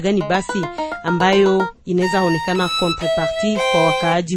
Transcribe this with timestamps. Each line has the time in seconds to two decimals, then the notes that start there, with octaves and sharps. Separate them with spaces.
0.21 G#3
0.34 B5
0.49 B4
0.63 F4
0.78 D#4
0.92 F5
1.07 A#4
1.20 B4
1.33 C5
1.46 B4
1.60 A#4
2.02 A#5
2.57 E6
3.02 E5
3.55 C5 G5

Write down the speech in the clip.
gani basi ambayo inaweza onekana contrepartie kwa wakaaji